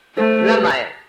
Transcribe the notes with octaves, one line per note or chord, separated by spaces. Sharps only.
A3 A4 C5
G4 B4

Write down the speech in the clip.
那么